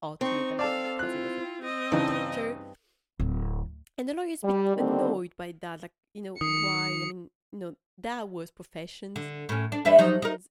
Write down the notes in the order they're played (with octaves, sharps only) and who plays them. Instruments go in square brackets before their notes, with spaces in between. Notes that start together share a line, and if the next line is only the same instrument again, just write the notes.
[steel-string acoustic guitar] C4 [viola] D#4 C#6
[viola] A4 F5 [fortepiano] D5 A5
[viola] E4 F4 [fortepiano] F#6
[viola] C4 D#5
[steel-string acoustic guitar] G2 [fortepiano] C#3 E3 D#4
[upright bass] D1
[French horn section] G3
D3 D#3 G3 C4
[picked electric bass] D#3 [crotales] D#6 C7 [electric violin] C#7
[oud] D3
A2 C#4
D4
E2 B4 E5
F3 F#3 D#4
D#4 A#4